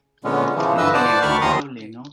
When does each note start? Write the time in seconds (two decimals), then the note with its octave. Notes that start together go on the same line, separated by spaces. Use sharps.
0.24 A#2 D3 G#3 B3 C#4
0.55 C#3 E3 F3
0.77 G2 D3 E3 B4 D#5 E6
0.94 C5 D5 F#5 A5 D6
1.22 D2 D#3 B5 C#6 F6
1.41 D#2 D#3 F3 A#5 C6 D#6